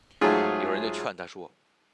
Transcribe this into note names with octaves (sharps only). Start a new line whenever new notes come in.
G#2 F#3 A3 F4 G#4